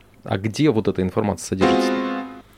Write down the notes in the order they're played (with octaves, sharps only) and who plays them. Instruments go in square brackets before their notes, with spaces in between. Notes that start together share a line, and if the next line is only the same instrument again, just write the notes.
[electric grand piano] G#3 B3 C4 F4 F#4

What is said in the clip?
А где вот эта информация содержится-то?